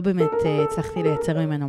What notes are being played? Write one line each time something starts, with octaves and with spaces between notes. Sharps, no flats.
A4
A#4
G#4
A4
G#4
A4
A#4
C#5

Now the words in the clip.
באמת אה, הצלחתי לייצר ממנו